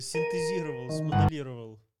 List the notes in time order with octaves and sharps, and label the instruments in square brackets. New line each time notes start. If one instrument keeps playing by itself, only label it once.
[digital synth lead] A#4 [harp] D#7
[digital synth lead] D#3
[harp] G1 [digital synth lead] F#5